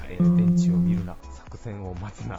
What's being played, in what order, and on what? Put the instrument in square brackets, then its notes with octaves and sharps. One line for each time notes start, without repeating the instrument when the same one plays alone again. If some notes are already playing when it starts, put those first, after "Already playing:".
[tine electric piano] E3 F3